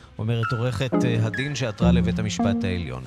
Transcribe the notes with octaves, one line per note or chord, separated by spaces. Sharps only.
E6 F6
F3 G#3 D4 G#4
G#6 A6
D#2 F3
A#3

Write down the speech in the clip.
אומרת עורכת אה, הדין שעתרה לבית המשפט העליון.